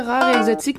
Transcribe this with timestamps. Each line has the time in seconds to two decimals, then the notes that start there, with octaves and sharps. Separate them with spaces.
0.21 F4
0.33 D#3 F#4